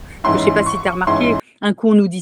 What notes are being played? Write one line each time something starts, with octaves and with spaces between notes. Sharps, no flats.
G#2 E3 G#3 C#4 E4 C6
C#6
G#2 E3 G#3 C#4 E4 C6